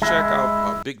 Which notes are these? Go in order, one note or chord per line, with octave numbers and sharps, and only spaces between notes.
G#3 E4